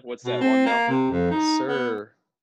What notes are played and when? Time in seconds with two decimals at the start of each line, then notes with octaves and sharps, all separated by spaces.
0.25 B2
0.41 C4
0.66 A#3
0.89 C3
1.10 F2
1.31 D#4
1.68 B3